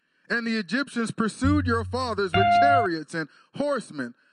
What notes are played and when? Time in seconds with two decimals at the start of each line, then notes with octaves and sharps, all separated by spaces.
1.44 F#2
2.34 G#2 F5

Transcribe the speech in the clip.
And the Egyptians pursued your fathers with chariots and horsemen